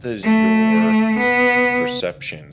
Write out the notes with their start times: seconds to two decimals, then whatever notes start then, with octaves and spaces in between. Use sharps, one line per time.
0.24 A3
1.18 B3